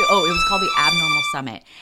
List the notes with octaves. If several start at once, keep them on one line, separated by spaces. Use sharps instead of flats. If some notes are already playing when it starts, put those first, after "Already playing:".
Already playing: D6
E6
D6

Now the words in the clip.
Oh, it was called the Abnormal Summit.